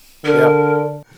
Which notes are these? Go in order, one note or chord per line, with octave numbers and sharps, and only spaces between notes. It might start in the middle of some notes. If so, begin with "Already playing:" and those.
D3 A#4